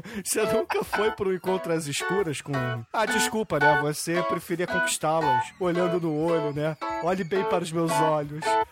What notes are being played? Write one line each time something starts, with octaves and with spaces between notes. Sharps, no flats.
A3 E4 A4 E5
E4 A4 F#5 A5
B3 E4 C#5
F#4 A4 F#5 A5
A3 F#4 B4
B3 A4 F#5 A5
F#4 A4 F#5 A5
C#4 E4 C#5
B3 E4 B4
F#4 B4 A5
A3 E4 B4
A3 E4 A4 C#5
E4 C#5 E5 A5
A3 C#4 A4
C#4 E4 B4 A5
E4 A4 F#5 A5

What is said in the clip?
Você nunca foi pro encontro às escuras com... Ah, desculpa, né? Você preferia conquistá-las olhando no olho, né? Olhe bem para os meus olhos.